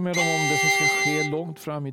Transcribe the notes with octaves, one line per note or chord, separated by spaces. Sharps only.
G4 C7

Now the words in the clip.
med dem om det som ska ske långt fram i